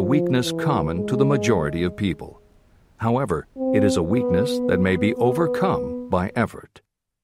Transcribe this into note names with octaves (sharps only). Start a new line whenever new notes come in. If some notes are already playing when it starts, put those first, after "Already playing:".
Already playing: F3
E3
G#3
C4
B3
B3
B3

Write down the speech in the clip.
weakness common to the majority of people. However, it is a weakness that may be overcome by effort.